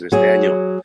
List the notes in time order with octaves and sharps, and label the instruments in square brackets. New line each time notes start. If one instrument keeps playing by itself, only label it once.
[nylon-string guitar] F#3 G#4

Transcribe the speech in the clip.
en este año